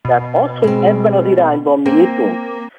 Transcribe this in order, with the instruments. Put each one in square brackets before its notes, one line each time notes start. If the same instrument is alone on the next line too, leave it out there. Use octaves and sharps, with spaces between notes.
[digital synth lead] B2
[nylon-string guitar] G#3 C4
[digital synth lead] A#3 [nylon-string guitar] C4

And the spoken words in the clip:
Tehát az, hogy ebben az irányban mi nyitunk,